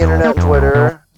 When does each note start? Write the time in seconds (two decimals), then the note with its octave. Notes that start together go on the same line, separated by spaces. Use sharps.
0.01 E2
0.24 A#3
0.37 F2
0.53 C#2
0.75 B2